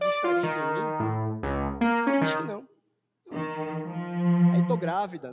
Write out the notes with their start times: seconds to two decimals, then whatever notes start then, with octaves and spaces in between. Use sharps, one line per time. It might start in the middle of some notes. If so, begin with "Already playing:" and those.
0.01 D5
0.24 F4
0.43 D#3
1.00 A2
1.43 C#2
1.81 A#3
2.07 C#4
2.21 D#3
3.33 D#3
3.85 F3